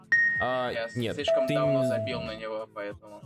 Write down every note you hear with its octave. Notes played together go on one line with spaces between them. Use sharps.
A#6
E5